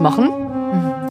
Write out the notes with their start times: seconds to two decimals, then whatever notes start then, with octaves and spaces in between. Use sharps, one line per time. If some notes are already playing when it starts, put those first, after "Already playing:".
Already playing: C#4
0.50 C4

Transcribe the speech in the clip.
machen. Mhm.